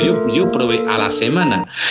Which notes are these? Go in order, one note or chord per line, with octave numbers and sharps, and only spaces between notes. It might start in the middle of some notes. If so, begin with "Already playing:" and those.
Already playing: A3 A4 A#4
F4
A#3
A4
D4
D4
A#5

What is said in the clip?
Yo, yo probé a la semana